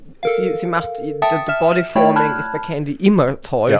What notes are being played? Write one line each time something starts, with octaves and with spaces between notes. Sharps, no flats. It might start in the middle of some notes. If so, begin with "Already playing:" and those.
A4 A#4 F5
E5 G5 A5 D#6 A6 C#7
E5 F6 E7
A3 E4 C#5 D5 G5
A5 B5 F6 F#6 G#6